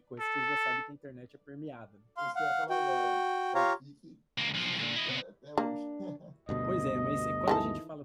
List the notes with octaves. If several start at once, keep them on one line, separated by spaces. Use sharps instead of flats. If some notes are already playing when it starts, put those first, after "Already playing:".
A4
F5 C6
F5 F#5
F#4 G5
F4 G4 C#5 F5 A#5
C#2 A#3
B1 F3
A#2 D3
E4 D#5
C3 B3
A#3 D4
D2 G2 B2 D#5
D#3 E3 A4